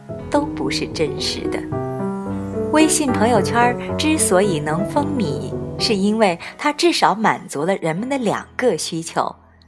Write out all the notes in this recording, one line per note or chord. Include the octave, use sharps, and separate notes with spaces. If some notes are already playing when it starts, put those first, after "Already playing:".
E1 E5
D#3
D#2
E1
F#4
E2 G4
D#3 F#4
C3 G4
G3
G2
A3
D#3 F#4
G2 G4
F#1 A4
F#3
F#2
A3
G1 B4
E3 D#5
E5
G2 G4
B4
G1 A4
E2 F#4
F#3 G4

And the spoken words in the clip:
都不是真实的。微信朋友圈之所以能风靡，是因为它至少满足了人们的两个需求：